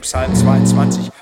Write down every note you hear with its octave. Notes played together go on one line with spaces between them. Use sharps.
E2
A#2 F#3